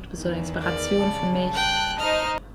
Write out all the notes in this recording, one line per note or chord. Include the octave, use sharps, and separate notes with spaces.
E2 D#3 E3
A#4 D5
C#3 G3 A5
G5 F#6
D#4 C5 D#5 F6